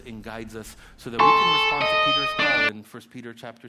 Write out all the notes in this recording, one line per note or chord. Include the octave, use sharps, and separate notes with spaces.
A4 G#5 C6 C#6
D#5
D4